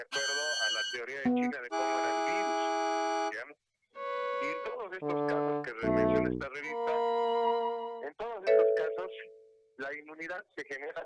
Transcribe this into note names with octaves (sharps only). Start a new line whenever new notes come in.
F#6 G6
B3
E4 G#4 D6 F#6
B4 C#5
D3
B1 A3
A#3 B5
A4 B4 C#5 E5